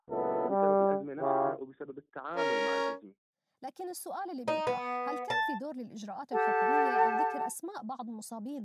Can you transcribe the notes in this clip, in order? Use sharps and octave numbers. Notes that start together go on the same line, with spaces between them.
C#2 A#2 F#3 B3 E4 A4
G3
C#3 E4 F4 G4
C#4 A#4
D#4
B3
A5
G4 A4 F#5 A5